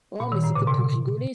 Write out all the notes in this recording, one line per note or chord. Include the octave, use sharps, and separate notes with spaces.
A#2
D#3
A2
C#3
B2